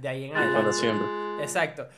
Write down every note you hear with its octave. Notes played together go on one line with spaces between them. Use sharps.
G#3 F4 F#6 A6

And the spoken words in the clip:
De ahí en adelante. para siempre. Exacto.